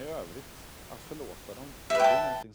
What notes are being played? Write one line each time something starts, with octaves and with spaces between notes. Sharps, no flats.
B4 E5 G5 A5